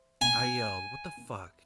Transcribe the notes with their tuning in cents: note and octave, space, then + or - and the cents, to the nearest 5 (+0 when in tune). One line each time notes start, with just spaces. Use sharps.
G#5 +0